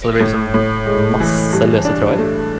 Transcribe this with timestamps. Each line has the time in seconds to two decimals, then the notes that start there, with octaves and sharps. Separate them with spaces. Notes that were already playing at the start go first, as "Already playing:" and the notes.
0.20 A2
0.54 A2
0.86 G#3
1.20 E3
1.52 G2
1.85 D4
2.18 A3